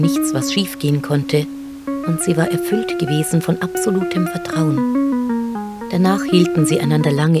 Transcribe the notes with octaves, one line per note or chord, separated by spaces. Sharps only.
C#4
D#4
C#4
C#4
D#4
F4
F4
F#4
F4
F#4
F#4
F4
D#4
F4
D#4
B3
C#4
B3
A#3
G#3
A#3
C#4
F4
D#4
F4
D#4
F4
A#3
B3